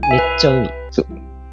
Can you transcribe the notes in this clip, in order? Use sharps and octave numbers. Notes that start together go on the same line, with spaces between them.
G#5
E5
B4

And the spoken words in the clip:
めっちゃ海。そう